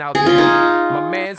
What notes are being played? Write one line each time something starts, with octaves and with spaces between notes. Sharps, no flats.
G#4
F4
D#4